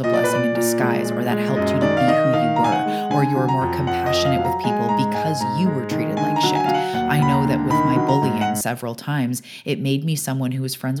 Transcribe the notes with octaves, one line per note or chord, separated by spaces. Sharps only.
A#2 D#5
D5
B4
A#2 D5
A#2
G#3
A#2
G#3
F#2 D#5
D#3 D5
F5
D#3 D#5
D#3 F5
A#5
D#3 G#5
F#5
G#3
D3 G#5
F#3
A#5
F2
F2 F#5
D#5
F2
F5
F#3
A#5
G#3 G#5
G#2 A#5
G#2 G#5
G#2 A#5
G#3
D#3
D3 G#5
A#5
F#3
G#5
F#3 F5
F#5
D#2 F#5
D#2 B5
A#5
D3
D#3 B5
F#3
A#5
G#2
F#5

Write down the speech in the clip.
a blessing in disguise, or that helped you to be who you were, or you're more compassionate with people because you were treated like shit. I know that with my bullying several times, it made me someone who was friends